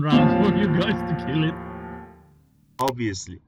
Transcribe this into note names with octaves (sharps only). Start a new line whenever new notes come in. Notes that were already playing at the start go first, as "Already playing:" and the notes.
D#2 A2 F3 C#4 F5 E7